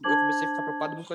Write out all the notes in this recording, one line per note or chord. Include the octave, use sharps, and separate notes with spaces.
D4 C5 A5 D6 G#6 F#7